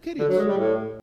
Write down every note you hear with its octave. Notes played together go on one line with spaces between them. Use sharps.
D3
F#3
G#3
G3
A2